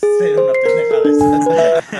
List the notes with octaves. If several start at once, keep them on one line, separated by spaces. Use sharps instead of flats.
G#4
C5
C7
A#4
A4
D4
G#5
B4
E5